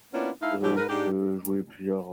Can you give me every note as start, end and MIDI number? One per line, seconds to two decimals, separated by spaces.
0.12 0.30 58
0.12 0.30 59
0.12 0.30 61
0.12 0.30 62
0.12 0.30 64
0.12 0.30 65
0.41 0.54 57
0.41 0.54 63
0.41 0.54 64
0.41 0.54 77
0.63 0.73 47
0.63 0.73 52
0.63 0.73 54
0.63 0.73 57
0.63 0.73 67
0.77 0.84 44
0.77 0.84 70
0.77 0.84 71
0.88 1.08 44
0.88 1.08 62
0.88 1.08 67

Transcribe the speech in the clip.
euh, qui peut jouer plusieurs.